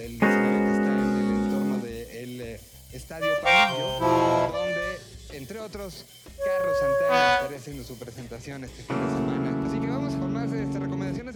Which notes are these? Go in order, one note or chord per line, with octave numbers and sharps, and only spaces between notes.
G#3 B3 C#4 F#4 A#4 C5
D5
C5 F5 G5 A#5 C#6 D6
C3 G6
E2 B2 F3 E4
D5
C#5
B3
C#3 E3 F#3 A3 A#3